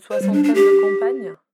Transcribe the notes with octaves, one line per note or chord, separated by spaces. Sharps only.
C5
G3
D4
D4
G4